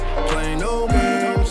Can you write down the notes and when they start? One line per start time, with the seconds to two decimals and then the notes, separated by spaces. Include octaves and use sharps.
0.16 D#3 D4
0.88 B3 C4 F5 F6